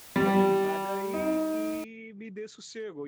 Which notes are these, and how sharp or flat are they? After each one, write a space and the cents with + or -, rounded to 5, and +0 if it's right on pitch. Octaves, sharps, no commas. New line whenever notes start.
G3 -10
D#4 +20